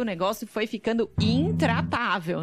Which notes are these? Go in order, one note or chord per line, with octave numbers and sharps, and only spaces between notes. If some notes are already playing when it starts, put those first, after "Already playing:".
F#2 E3 F#3 B3